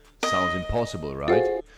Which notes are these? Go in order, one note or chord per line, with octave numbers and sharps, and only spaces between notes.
D#5
F4 F#4 G#4 A4 C5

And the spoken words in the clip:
Sounds impossible right?